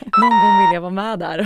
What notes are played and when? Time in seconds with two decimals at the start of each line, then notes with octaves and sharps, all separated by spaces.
0.13 E6
0.22 B5
0.31 A#5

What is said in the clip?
någon gång vill jag vara med där.